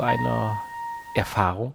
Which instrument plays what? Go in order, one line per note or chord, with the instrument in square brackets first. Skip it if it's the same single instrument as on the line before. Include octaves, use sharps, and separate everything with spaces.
[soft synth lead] A#5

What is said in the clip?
einer Erfahrung